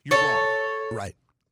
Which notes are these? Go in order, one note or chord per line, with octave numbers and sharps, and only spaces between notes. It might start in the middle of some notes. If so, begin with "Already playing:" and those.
A4 C#5